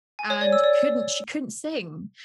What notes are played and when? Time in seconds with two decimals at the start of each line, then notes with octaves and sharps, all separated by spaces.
0.19 G#5
0.30 C#5
0.41 D5
0.52 E6
0.64 D5